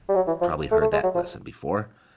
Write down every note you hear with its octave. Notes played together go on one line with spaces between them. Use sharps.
G3
F#3
E3
F3
A3
A3
G#3
F#3
F3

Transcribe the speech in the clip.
Probably heard that lesson before,